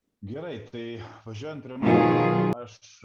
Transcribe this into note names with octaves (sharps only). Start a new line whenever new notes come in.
B2 D#3 F3 F#3 F4 G#4